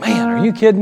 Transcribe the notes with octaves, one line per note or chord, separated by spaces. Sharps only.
A#3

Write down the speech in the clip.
man, are you kidding